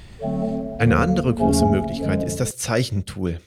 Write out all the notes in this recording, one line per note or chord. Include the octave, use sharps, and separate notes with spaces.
D3 F#3 A3 C4
D#2 D3 F3 A#3
D#2 C#3 F3 A3 C#4
F#2 D3 F3 G#3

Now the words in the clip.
Eine andere große Möglichkeit ist das Zeichentool.